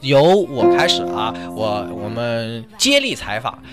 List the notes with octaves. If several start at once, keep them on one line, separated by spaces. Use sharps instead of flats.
F2 F4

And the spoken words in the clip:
由我开始啊，我我们接力采访，